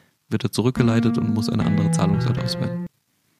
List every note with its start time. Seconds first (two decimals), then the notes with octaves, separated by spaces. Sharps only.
0.77 A#3
1.61 E3
2.13 B2
2.37 F3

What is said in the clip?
wird er zurückgeleitet und muss eine andere Zahlungsart auswählen.